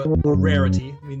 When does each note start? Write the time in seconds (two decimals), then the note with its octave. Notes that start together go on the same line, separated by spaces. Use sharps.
0.05 D#3
0.15 E2
0.24 D3
0.34 F#2